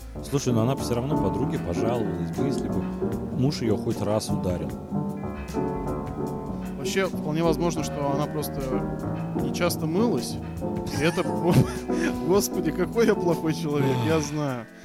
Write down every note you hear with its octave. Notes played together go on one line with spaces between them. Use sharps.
D2
C#3 E3 A3 D4
D2
C#3 E3 A3 D4
E2
B2 G#3 C#4 F4
E2
B2 G#3 C#4 F4
B1
A#2 G3 A#3
B1
A#2 G3 A#3
G#1
G2 D3
G#1
G2 D3
D2
C#3 F#3 A3
D2
C#3 F#3 A3
B1
B2 G3
B1
B2 G3
D#2
D#3
G3
D#2
D#3 G3
A1
A2 F#3 A#3
A1
A2 F#3 A#3
A1
G#2 F3 A3
A1
G#2 F3 A3
B2
F#3 B3 E4
B2
F#3 B3 E4
E2
B2 F#3 A3
E2
B2 F#3 A3